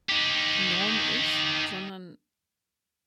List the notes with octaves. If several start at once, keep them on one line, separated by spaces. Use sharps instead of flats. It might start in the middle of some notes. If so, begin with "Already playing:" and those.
D#4 G4